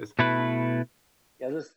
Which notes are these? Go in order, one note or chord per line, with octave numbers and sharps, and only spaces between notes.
B2 A3 E4 B4